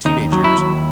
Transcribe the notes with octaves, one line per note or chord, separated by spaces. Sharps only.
D#2 D#4
F#3
E4
D#2